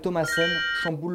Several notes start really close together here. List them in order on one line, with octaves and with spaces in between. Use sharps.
F6 A#6 G6 F#7 D7